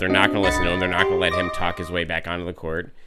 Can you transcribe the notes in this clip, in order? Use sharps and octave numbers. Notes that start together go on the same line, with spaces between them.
C4 D4 F#4 D#5
B1 D#5 F#5 B5 A6 C#7
G4 C6
D#5 D6 A#6